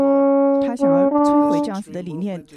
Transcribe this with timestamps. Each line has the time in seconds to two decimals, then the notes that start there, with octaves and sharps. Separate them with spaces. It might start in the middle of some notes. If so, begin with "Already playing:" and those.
Already playing: C#4
0.80 C#4
1.11 D4